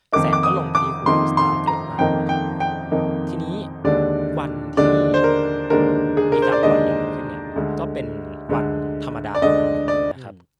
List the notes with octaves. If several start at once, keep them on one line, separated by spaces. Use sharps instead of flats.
F2 D#3 A#3 D#4 D6
D6
D#6
D6
F2 D#3 A#3 D#4 C6
C6
A#5
F2 D#3 A#3 D#4 G5
G5
G5
F2 D#3 A#3 D#4
D#2 D3 G#3 D4 D5
D#2 D3 G#3 D4 D5
C5
A#4
D#2 D3 G#3 D4 A#4
G#4
A#4
C5
D5
D#2 D3 G#3 D4 D#5
D2 D3 G#3
D2 D3 G#3
D5
D2 D3 G#3 D#5
D5